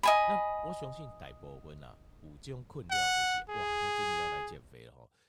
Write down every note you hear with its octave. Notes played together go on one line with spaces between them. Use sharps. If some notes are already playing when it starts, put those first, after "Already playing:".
D#5 G#5 B5
F#5
G#4